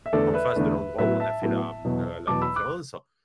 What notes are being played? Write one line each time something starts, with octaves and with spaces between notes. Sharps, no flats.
E5
E2 D3 A3 D4 A4 D5
B4 E5
E2 D3 A3 D4
A2 F#3 B3 E4 B4 E5
E5 A5
A2 F#3 B3 E4
E2 B2 F#3
E2 B2 F#3 A5 D6
B5 E6
D6 F#6